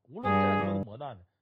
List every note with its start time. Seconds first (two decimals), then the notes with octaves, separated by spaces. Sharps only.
0.25 G2 G#4